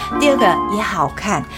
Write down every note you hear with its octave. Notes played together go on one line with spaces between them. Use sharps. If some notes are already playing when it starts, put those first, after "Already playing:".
Already playing: D6
A#3 D4 F4
C6